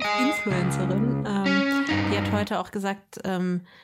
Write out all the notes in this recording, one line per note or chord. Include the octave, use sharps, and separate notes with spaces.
D#5 G#5
C#2
C#4
G2 D#4